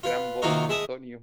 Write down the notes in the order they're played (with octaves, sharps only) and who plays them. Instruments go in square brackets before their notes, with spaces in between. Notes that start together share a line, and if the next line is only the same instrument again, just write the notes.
[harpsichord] F4 B4
C3 D#3 A#3 D#4 F4 F#4
G#3 E5 A5 D#6